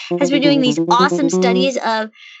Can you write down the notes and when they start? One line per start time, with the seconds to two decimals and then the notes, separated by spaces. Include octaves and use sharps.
0.10 F3
0.21 F3
0.33 E3
0.44 E3
0.50 D3
0.55 D#3
0.66 D3
0.77 E3
0.88 F3
0.99 F#3
1.11 F3
1.22 E3
1.32 F#3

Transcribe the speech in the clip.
has been doing these awesome studies of